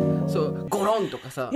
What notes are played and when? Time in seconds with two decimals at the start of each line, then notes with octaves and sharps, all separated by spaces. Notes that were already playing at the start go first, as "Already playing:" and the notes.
Already playing: F#2 D#3 F#3 A#3 D5
0.21 C#5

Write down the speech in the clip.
そう、ゴロンとかさい。